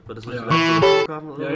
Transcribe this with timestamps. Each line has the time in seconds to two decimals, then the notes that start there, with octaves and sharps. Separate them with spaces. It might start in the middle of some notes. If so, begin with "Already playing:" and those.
0.51 E3 C#6
0.82 G4 A4 C#5 B5